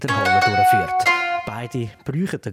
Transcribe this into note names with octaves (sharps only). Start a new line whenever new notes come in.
C#4 C#5
F#4 F#5
F#4 F#5
F4 F5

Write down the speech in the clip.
der Halle durchführt. Beide brauchen eine